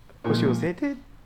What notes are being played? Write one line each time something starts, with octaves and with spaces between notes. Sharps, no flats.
A#2 F3 G#3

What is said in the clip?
腰を据えて